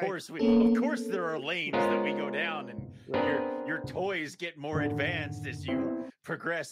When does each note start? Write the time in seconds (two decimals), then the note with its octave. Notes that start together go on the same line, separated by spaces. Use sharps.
0.39 A#3 B3 C#4 A4
1.73 G#3 B3 C#4 F4 A#4 C5
3.14 B3 C4 D4 G#4 A#4 B4
4.73 F#2 A2 D3 D#3
5.68 B3 C4 E4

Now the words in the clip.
course, we, of course, there are lanes that we go down, and Right. your your toys get more advanced as you Yeah. progress.